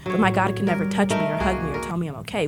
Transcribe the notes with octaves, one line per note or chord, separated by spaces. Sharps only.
F#3 C#5
A2
G3 A#4
A3 D#4 A#4
C2 A#3 F#4 G#4
A#4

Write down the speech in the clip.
But my God can never touch me or hug me or tell me I'm okay,